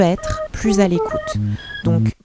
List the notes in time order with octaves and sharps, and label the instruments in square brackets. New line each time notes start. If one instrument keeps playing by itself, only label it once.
[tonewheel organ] D#5
G4
A4
D#5
G#2
G#6
A2